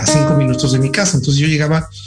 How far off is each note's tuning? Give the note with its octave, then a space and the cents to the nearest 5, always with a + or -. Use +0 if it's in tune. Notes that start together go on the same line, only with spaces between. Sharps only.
D#4 -20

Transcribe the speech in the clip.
a cinco minutos de mi casa, entonces yo llegaba